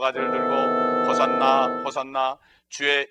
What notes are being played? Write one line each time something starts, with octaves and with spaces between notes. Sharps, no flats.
A2 C3 D#3 E3 B3 A4